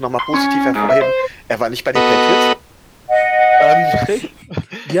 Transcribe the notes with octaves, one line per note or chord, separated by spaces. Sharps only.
C6
C#4
G#2
E5
C5
B3 F#4 A4 B4 D#5
D#5 F#5